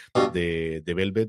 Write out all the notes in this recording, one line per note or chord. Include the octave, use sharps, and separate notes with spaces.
G2 B2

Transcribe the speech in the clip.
de, de Velvet.